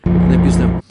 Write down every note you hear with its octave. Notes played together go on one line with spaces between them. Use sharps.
F#1 B1 F3